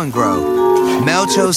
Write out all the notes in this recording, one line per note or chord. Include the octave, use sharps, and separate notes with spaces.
B3 D4 A4 A5 D6
F#4 A4 F5
F#4 G#4 F5 G#5 A#5
C4
A#5
B3 G4 G#4 A#4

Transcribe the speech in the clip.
and Grow. Mel chose